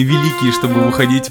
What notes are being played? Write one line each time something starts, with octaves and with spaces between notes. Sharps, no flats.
F4
C4